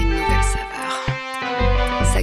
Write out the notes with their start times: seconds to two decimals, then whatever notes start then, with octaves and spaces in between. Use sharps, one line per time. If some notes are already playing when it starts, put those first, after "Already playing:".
Already playing: A4
0.09 G4
0.76 C4
1.42 B3 B4
1.59 C5
1.76 B3 D5
1.92 D5